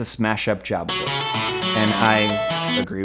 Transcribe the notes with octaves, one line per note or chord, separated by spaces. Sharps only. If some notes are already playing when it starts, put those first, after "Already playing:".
F#3
C#3
A4
A2
F#4
F#3
G2
A4
E5
E3
B3